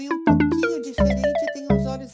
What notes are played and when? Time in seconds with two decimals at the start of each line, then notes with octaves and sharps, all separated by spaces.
0.11 E4
0.27 F2 E3 A3 D4
0.40 D4
0.52 E4
0.63 A#4
0.98 C#2 C#3 G3 D5
1.10 E5
1.24 D5
1.35 E5
1.47 D5
1.70 C#2 C#3 G3 E5